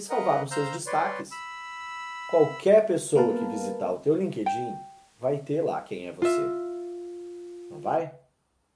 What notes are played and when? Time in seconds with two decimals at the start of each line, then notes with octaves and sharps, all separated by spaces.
0.10 A#4 B4 D#5 F#5 A#5
0.51 C5 F5 A#5 E6 G6
0.87 B4 C#5 D5 C6
1.31 B5 E6
3.15 A#3 B3 A#4 B4 F5 A5
4.46 G5
6.22 F4 E5